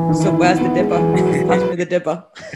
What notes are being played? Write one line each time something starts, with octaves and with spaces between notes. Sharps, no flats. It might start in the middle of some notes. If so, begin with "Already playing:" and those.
Already playing: E3
D#3
E4
B3
B3
G#3
E3
F#3
F#3
B4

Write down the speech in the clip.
So where's the dipper? Pass me the dipper.